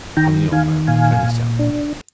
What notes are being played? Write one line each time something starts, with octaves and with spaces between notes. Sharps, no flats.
D#3 G5 A#5
D#3 F5 G#5
A#2 F5 G#5
A#2
D4